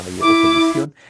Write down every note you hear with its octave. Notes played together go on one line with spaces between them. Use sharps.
E4 D6